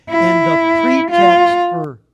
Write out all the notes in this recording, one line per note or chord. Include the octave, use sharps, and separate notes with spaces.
E4
F4